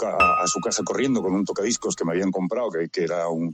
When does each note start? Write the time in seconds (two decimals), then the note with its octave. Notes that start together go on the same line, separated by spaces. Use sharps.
0.20 D#6 E7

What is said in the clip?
a, su casa corriendo con un tocadiscos que me habían comprado, que, que era un